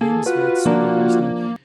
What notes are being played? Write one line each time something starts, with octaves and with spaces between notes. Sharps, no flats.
A#3 G#4 A4
F4 F#4 B4
F3 A#3 D4 A#4